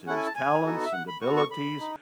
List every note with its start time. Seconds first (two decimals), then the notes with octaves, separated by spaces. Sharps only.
0.07 C#4 E4 A4 F#5
0.16 G#5
0.26 A5
0.35 G#5
0.65 B3 D#4 F#4 A4
0.85 E5
0.93 F#5
1.08 B5
1.22 B3 F#4 A4 C#6
1.36 C#6
1.51 B5
1.80 D#4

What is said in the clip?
his talents and abilities